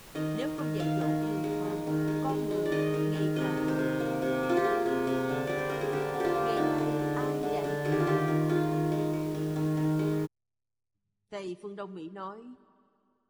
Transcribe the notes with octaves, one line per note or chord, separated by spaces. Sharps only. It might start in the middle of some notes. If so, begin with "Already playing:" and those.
D#3 D#5
D#3
D#3
D#3 F5
D#3
A#3
G#3
G#3
D#3
G#3
G#3
G#3
D5
D#3 D#5
D#3
D#3
C3 D#5
D#3
C5
C3
A#3
C3
A#3
F4
G4
A#3 G#4
C3
C3
D3
G3 D5
C5
A#3 A#4
G#4
D3 G4
D3
F4 G4
A#3
D3 D#4
D3
G#3
G#3
D3
D3
D#3 G#4
G4
F4
D#3 G4
D#3
G#3 F4
D#3
G#3
G#3
D#3
D#3
D#3
G#3